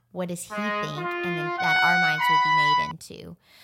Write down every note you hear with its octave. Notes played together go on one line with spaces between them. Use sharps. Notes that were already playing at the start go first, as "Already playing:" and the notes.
G#3
F4
F#5
B5